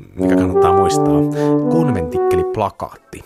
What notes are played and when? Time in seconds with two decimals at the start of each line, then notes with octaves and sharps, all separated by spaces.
0.19 F#2
0.55 G4
0.93 D3
1.34 D3
1.64 B3
2.14 F#4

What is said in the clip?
mikä kannattaa muistaa, konventikkeliplakaatti.